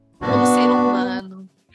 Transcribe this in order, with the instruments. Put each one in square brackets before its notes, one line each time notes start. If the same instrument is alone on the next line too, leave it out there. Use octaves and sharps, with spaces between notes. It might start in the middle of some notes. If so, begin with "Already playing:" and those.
[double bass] B3 [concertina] D4 F#4